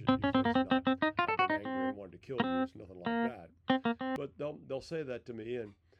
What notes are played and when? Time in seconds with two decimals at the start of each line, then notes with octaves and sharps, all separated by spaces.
0.09 C4
0.24 C#4
0.35 C4
0.45 A#3
0.55 C4
0.71 C4
0.87 C4
1.02 D#4
1.19 F4
1.28 A4
1.39 F#4
1.50 D#4
1.65 C4
2.40 A#3
2.44 C4
3.06 A#3
3.70 C4
3.85 A#3
4.01 C4